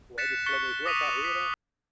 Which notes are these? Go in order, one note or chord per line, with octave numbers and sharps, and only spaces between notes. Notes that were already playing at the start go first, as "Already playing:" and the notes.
F#6 A6 B6 C#7 E7
C#6 F#6 A6 B6 C#7 G7
D6 D#6 A#6 B6 D#7 F7
D6 B6